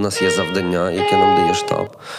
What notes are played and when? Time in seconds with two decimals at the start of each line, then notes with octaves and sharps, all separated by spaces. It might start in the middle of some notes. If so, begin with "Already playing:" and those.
0.15 A#4
0.97 G#4